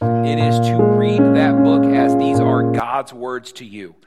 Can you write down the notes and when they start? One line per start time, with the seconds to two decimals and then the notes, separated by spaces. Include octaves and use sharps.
0.01 A#2
0.40 A#2
0.79 G#3
1.18 C#4
1.57 C#4
1.95 F4
2.34 A#2